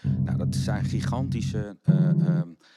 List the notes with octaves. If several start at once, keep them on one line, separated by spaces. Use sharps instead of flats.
F#1 C2
D3 E3 F3 G3